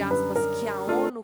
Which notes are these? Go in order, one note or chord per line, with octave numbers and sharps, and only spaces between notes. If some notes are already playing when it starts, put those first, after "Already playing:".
Already playing: F#2 D3 G3
B4
A#4
A3 D4 F4 A4